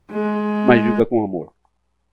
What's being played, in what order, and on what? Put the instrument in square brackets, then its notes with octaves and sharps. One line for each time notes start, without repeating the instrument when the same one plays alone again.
[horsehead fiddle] G#3